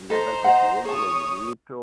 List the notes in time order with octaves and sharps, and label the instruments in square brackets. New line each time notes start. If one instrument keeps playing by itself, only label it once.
[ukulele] A4 D#5 [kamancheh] C5 A#5
[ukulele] D#5 F#5
[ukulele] G#4 A5 [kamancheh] C#5 D#6